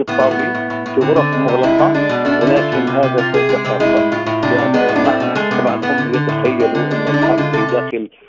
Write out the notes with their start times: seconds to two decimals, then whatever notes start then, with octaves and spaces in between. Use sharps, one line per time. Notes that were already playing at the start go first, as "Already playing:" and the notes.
0.08 A2 B3
0.20 A2 A3
0.31 B3
0.39 A2
0.54 A2
0.70 A2
0.86 A2
1.01 D3 C4
1.16 D3
1.32 G#3
1.48 C3
1.63 G#3 E4
1.78 D3
1.94 G#3 D4
2.09 B2
2.25 A3 D4
2.41 D3
2.47 E4
2.56 A3 F4
2.72 B2
2.87 C3
3.03 C3
3.18 C3 F4
3.34 C3 G#4
3.49 G#3 G#4
3.65 C3 C4
3.80 G#3 E4
3.97 A2
4.12 A2 F4
4.26 A2
4.42 C3 D4
4.58 C3
4.74 G#3 B3
4.89 A2
4.96 D4
5.04 A3 C4
5.20 B2
5.35 G#3 A3
5.51 C3 B3
5.67 A2
5.82 A2 B3
5.98 D3
6.13 D3
6.29 A2
6.45 A2
6.60 G#3 C4
6.75 D3
6.91 G#3 D4
7.07 D3
7.14 D4
7.21 G#3 E4
7.38 D3 F4
7.53 C3 A4
7.68 C3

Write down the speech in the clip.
الطاولة في غرف مغلقة. ولكن هذا سيتفاقم لأنه مع طبعا هم يتخيلوا إنه الحرب في داخل